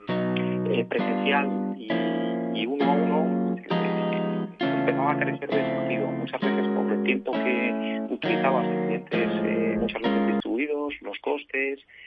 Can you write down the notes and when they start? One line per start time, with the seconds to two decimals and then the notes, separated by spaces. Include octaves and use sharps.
0.09 B2 F#3 B3 D#4
0.99 G3 B3 D4 F4
1.90 F3 A#3 C#4 E4
2.80 F#3 A#3 C#4 F4 G#4
3.71 F3 G#3 B3 D#4 G4
4.61 C#3 E3 A3 C#4 F4
5.52 C#3 F3 A3 C4 E4
6.42 G#3 C#4 F#4 A#4
7.33 A3 C#4 E4
8.24 D#3 F#3 A#3
9.13 A2 F3 G#3
10.04 G#3 C#4 F4 A#4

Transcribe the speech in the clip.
presencial y, uno a uno empezaba a carecer de sentido, muchas veces por el tiempo que utilizabas en clientes eh, muchas veces distribuidos, los costes,